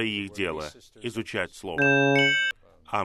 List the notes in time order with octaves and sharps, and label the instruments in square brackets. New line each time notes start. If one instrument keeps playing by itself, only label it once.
[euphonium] C#3 [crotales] G6 E7
[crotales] C#7 F#7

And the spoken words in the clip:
их дело— изучать Слово. А